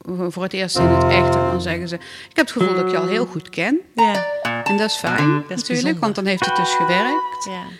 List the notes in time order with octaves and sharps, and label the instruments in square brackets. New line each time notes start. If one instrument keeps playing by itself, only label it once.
[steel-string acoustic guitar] F2 D#3 [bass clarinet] C3 [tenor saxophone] C4 [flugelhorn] F4
[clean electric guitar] F#3
[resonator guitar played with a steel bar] A#5
D5
A#2
A5
B2
D3
[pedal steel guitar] F#4 B4 G5 [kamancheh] B5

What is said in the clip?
voor het eerst in het echt en dan zeggen ze... ik heb het gevoel dat ik je al heel goed ken. Ja, En dat is fijn, is natuurlijk, bijzonder. want dan heeft het dus gewerkt. ja.